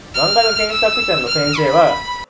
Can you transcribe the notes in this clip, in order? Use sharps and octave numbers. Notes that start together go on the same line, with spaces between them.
F6
E6
F6
B5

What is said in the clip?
漫画の原作者の先生は